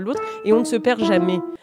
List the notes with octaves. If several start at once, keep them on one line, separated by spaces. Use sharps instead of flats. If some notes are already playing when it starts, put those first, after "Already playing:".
A4
D#4
E4
F4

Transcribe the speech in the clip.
l'autre et on ne se perd jamais.